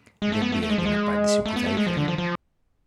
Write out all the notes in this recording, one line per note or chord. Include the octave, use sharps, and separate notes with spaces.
G#3
A3
B3
A3
A3
G#3
F3
G#3
A3
B3
A3
G#3
F3
D3
F3
F3